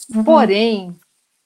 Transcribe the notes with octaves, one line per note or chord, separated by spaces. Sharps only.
A3
A#3
A3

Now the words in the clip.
Porém,